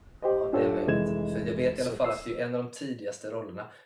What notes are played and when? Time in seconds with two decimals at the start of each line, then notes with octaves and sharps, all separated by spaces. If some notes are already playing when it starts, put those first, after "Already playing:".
0.22 G4 C5 D#5
0.53 D4 F4 G4 A4 C#5 D5
0.87 F1 E3 G#3 G#6 E7
2.04 E6 C7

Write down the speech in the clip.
Ja, det är Ehm, möjligt. För jag vet i alla fall att- det är en av de tidigaste rollerna.